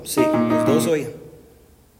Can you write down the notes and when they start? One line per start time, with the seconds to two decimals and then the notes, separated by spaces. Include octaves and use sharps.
0.17 D#4
0.34 A#2
0.50 D#4
0.67 A#2